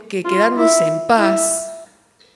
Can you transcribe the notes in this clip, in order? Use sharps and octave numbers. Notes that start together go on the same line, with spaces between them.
F4
E4
E4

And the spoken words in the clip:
que quedarnos en paz